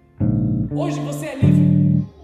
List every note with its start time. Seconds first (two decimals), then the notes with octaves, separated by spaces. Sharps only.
0.20 A#1 G#2 C#3
0.71 D3
1.42 G#2 D3 F#3 G#3